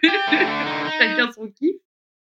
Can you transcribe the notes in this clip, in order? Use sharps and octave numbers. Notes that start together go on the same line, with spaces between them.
G4
A3
D3
D#4
D#4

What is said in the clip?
chacun son kiff.